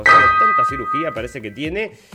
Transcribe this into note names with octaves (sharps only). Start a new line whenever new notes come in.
D#6 G6 B6